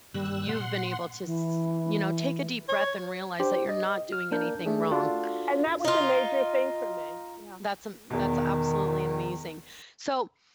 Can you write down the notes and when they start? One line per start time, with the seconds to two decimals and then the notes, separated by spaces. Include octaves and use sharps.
0.14 G2 D#3 G3 A#3 E6 F#6
0.49 A#2 F#5 C6
1.25 E3
2.69 C#5
3.40 D4 G4 C5
3.69 D#5
4.12 F6
4.31 A#3 D4 A#4 G6
4.66 A3 D4 G#4
4.91 D4 F4 F#4 A4
5.85 D#4 F4
8.10 E2 B2 D#3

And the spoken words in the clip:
you've been able to you know take a deep breath and realize that you're not doing anything wrong and that was a major thing for me yeah that's a, that's absolutely amazing so